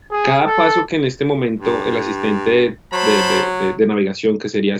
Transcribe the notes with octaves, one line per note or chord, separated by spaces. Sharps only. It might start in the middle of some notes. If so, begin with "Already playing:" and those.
G#4
A4
G2
F#3 C5 A5 B5